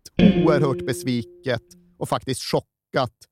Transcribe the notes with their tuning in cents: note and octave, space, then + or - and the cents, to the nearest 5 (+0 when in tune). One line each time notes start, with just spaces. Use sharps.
F3 +15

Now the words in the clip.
oerhört besviket och faktiskt chockat